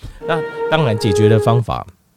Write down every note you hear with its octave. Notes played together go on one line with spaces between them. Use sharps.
A#4
G#4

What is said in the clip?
那当然解决的方法